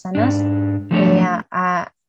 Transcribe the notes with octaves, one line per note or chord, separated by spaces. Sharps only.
G#2 D4
F3 A3 D4 C#5